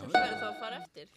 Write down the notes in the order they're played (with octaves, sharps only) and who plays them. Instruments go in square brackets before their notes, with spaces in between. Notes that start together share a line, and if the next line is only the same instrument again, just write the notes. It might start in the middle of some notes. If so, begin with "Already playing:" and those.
[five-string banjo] F#5